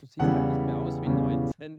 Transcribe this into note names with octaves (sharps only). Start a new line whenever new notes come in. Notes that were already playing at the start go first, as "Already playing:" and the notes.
E2 C#3 E3 G3 F#5
E2 C#3 E3 G3